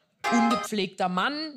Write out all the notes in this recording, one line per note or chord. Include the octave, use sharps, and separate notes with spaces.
C4 F4 G4 G#4 G5
D#5